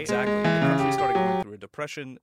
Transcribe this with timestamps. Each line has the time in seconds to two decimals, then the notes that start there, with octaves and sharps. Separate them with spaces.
0.09 G#3
0.26 G#3
0.44 E3
0.62 C#3
0.79 G4
0.98 G4
1.15 F#3